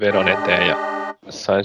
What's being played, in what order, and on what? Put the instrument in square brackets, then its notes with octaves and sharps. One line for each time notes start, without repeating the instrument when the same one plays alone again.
[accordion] G#3 D4 G4 D#5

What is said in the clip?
vedon eteen ja sain